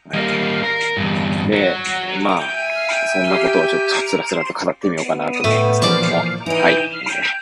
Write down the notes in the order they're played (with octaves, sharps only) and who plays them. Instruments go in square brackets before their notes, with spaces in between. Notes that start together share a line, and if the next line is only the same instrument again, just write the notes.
[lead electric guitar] G3 A#3
A#4
E2 G2
F#3
[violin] E5 G#5
[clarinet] G4
[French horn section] B3
[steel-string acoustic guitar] A2 [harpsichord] A3
[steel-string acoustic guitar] A#2 E3 F3 [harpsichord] D5 C#6
[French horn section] E3 [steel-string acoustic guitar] D#4 D#5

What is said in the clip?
はい。で、まあ、そんなことをちょっとつらつらと語ってみようかなと思いますけれども、はい。えー